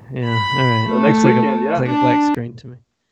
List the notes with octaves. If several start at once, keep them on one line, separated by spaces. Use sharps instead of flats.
B5
A3
D4